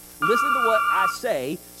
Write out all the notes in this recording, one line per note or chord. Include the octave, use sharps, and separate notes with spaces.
D6 F6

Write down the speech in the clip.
listen to what I say